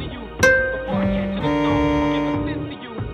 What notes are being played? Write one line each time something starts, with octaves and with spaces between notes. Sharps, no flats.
C5
G3
D3 A#4